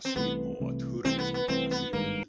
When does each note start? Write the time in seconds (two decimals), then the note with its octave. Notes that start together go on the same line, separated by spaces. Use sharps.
0.05 C4
0.16 C2 C3 E3 A3 B3
0.60 C2 C3 E3 A3
1.04 C2 C3 E3 A3 C4
1.19 B3
1.34 B3
1.48 C2 C3 E3 A3 C4
1.71 B3
1.93 G#1 G2 D#3 G#3 A#3